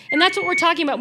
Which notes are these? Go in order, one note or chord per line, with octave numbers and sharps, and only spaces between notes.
C7
F#6
C#7